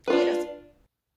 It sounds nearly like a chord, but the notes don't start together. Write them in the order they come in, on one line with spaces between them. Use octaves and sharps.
B4 F4 D4